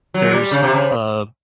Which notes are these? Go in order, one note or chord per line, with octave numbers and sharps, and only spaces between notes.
F#3
G#3
G3
C#3
C3
C#3